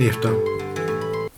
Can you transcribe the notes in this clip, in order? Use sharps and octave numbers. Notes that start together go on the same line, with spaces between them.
A4
A2
G2
C6
D3
E3
A2
B5
C6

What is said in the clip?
efter,